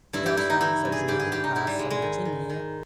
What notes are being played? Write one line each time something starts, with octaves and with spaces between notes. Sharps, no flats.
G2 E4
G4
G2 E4
D#4
E3 E4
G2
G#4
G#2 G4
G#4
G#2 G4
D#4
G#2 E4
G3
G#2 G#3
G#3
D#3
D#3
D#3